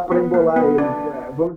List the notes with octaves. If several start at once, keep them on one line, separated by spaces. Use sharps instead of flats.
B3
A#3
B3
D4